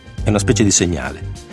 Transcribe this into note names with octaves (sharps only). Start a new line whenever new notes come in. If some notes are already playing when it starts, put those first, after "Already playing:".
G2